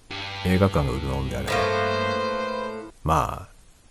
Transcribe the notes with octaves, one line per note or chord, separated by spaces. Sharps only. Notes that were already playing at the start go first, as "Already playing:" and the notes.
G2
A2 A3 A#3 B4 C5